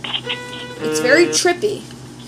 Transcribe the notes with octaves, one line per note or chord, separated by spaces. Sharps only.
B4
D#3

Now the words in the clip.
it's very trippy.